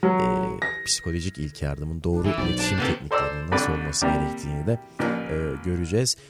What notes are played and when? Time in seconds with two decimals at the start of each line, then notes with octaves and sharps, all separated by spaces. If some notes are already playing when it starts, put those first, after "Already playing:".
0.03 F#3
0.62 A#6
2.13 D4
2.25 E3 A4
2.38 B1 C5 D5
2.59 D4
2.78 C3 A#3 B3 G4 A4
3.11 A4 C5 D5 A#5 E6
3.52 C2 D3 B5 D6
4.01 C3 G3 A#3 G4
4.99 A1 A#2 F3 A#3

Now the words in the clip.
e, psikolojik ilk yardımın doğru iletişim tekniklerinin nasıl olması gerektiğini de e, göreceğiz.